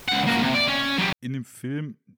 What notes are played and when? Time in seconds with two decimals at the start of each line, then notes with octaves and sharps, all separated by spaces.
0.08 C#2 F#5
0.27 A#3 F#4
0.42 C3
0.54 D5
0.68 C#4
0.99 F#3 G4